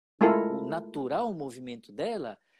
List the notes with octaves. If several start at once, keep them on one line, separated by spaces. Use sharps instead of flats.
G#3 A3 E4 F4 A4 A#4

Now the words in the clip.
o, o natural movimento dela,